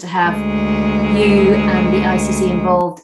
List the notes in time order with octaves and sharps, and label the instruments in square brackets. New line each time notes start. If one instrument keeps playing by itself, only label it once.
[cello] D2 G#3